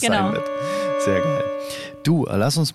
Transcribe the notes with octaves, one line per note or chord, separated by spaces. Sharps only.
D4 C#5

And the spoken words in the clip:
genau. sein wird. Sehr geil. Du, lass uns